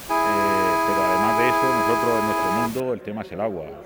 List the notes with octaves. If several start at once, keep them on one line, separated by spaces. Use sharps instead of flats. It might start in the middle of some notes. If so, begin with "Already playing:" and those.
E4 G#4 G#5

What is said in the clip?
Eh, pero además de eso, nosotros en nuestro mundo el tema es el agua, el